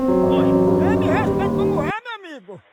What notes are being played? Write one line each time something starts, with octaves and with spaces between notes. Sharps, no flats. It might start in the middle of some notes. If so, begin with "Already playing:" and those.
Already playing: C4
F#3
A1
A1
F#3
G2
A1
A1
D#2
G3
D#2
D#3